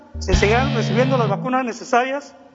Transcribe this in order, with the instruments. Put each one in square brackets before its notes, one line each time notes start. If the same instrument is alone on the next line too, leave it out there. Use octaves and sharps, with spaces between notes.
[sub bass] D#2
[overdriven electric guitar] C#2 [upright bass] A3
[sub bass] E3